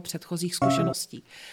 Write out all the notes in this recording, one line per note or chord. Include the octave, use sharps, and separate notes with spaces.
C3 C#4 E5 F5 C#6
E3